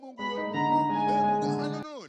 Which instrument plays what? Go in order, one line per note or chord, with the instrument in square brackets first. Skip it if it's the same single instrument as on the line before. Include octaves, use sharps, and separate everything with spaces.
[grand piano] G#3 [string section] B5
[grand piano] D#4
[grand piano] D3 [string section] A#5
[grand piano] D#4
[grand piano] G#3 [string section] G#5
[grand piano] G#3
G#3
D3
D4